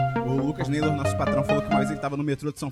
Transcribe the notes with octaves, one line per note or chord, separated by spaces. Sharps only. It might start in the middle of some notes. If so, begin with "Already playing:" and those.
Already playing: C3 F5
A#3
C3
C3
G2 F5
G2 D#5
G#3 D5
G#3 D#5
G#3 F5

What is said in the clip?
O Lucas Naylor, nosso patrão, falou que uma vez ele tava no metrô de São